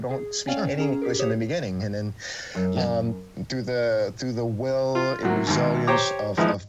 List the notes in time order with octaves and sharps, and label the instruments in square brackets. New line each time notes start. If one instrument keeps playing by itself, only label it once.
[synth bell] G#4
C#4 C#5 D5 F5 G5 G#5
C#4 G#4 A#5
G4 G#4 A#4
G4 C5 C#5 D#6
[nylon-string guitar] F#2
[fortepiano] F4
C3 F#3 A#3
D#2 G#2 C3
G4 C5 C#5 G5 A#5 D6
F3 G#3 B3 D#4 E4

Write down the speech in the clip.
don't speak sure. any English in the beginning, and then yeah. um, through the through the will and resilience of of